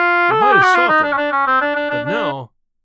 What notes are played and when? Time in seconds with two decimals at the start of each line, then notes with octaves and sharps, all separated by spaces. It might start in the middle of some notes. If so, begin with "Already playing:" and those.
Already playing: F4
0.31 A4
0.42 G#4
0.52 G4
0.63 F#4
0.74 F4
0.89 D#4
1.03 D4
1.12 C#4
1.17 D4
1.32 C#4
1.47 C4
1.61 D4
1.76 D4
1.91 D4
2.06 D4